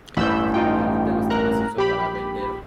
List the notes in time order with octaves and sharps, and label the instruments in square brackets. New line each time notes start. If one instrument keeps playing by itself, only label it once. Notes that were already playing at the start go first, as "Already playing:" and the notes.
[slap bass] A1 G2 E3 [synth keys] B5 E6 G6
[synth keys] D#4 F4 G5
A#4 A#5 F#6
A#1 G4 B5